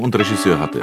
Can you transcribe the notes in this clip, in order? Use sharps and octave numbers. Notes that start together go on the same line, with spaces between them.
C#4 D4 G4 C#5 E5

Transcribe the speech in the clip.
und Regisseur hatte.